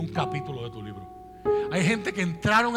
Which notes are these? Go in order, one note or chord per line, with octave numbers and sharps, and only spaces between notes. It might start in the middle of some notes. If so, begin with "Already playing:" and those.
Already playing: G#2 F3
F#4
G#4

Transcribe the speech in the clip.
un capítulo de tu libro. Hay gente que entraron